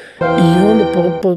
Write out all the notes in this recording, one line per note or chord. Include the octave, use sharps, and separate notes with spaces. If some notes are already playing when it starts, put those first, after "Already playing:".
E2 C3 E3 C5 F5 G5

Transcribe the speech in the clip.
I onda po, po,